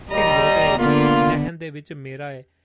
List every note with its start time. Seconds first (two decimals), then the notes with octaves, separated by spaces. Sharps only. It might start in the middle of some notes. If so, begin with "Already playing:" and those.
0.10 D#2 G3 D#5 A#5
0.78 D3 A#3 B3 F4